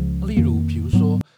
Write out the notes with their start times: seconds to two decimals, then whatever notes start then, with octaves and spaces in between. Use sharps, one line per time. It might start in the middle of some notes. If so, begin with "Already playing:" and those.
Already playing: C#2 C#3 F3
0.37 F2 D#3 A#3
0.93 G#2 F#3 B3